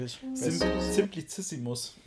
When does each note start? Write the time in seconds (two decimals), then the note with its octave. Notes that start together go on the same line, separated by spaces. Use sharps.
0.22 C4
0.61 C2 F#3 B3 D#4 G#4 C5 D#5